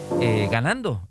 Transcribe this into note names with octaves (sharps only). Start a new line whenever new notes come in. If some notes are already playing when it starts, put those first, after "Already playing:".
Already playing: G1
G2 F3